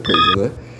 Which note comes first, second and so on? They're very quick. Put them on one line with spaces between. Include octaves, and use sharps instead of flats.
A6 G#6 D#6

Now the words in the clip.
coisa, né?